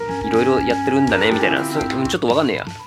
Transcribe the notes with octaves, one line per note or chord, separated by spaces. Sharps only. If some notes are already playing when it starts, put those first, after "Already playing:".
Already playing: A#4
C#4
C#4
D4 A#4
A4
G4
C#4 F4
E4
C4
C4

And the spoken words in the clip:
いろいろやってるんだねみたいな。ちょっとわかんねえや。